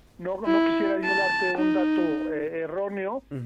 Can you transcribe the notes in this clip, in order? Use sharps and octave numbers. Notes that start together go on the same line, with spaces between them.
E4
A5
D#4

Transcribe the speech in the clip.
No, no quisiera yo darte un dato eh, erróneo,